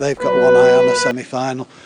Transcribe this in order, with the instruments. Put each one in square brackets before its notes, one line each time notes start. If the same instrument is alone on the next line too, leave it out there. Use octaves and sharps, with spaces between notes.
[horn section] B2 F#3 A#3 B4